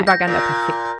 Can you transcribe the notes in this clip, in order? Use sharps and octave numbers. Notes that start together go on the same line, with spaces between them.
G6 A#6
A#2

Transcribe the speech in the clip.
vil bare gerne være perfekt.